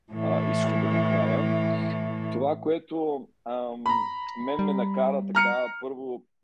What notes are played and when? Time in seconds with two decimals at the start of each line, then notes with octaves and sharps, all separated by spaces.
0.12 A2 E3
3.86 A#5 B5
4.59 G3
5.35 A#5 F6 C#7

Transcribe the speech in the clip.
а, изхода накрая. Това, което ам, мен ме накара така, първо,